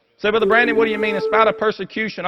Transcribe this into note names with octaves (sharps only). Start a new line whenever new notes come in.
G4
A4
D4
C#4
A4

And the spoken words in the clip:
Say, Brother Brandon, what do you mean in spite of persecution?